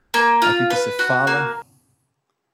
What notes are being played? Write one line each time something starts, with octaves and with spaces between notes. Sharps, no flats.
A#3
F4
B4
F#4
A#3